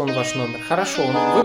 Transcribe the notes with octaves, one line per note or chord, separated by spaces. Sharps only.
D#4
D4
C#4
D4
B3 D#4 G#4